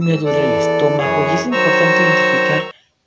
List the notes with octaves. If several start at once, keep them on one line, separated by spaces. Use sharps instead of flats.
G#2 E6
E2 A4 D5
F#2 E3 G#4 C#5
D#3 F#3 C5 A#5 C#6 E6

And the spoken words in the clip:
me duele el estómago y es importante identificar